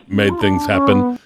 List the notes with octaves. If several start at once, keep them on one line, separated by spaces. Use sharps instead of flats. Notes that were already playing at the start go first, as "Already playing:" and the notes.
C#4
F4
D4
C#4
B3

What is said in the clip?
made things happen.